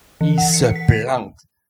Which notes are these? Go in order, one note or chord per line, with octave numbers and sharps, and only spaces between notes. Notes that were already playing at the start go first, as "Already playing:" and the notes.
E3
F#5
C#7
B6